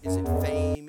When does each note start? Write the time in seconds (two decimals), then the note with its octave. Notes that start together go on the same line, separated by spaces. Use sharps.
0.05 F#2
0.24 E2
0.34 F2